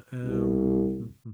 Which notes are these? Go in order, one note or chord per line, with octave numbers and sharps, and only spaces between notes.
C2